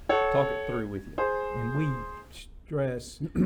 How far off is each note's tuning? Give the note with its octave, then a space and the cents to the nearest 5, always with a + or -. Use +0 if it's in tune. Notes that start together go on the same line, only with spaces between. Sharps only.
A4 -20 C#5 +0 F#5 +20
G#4 +0 C5 +0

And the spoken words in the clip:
talk it through with you. And we stress